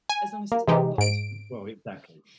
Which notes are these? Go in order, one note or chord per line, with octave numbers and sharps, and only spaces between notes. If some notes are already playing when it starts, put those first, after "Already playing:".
G#5
A#3
C3 E3 G#3 D#4 G4
G#2 D7